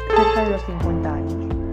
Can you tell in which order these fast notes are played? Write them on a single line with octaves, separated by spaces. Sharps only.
A4 G#4 A5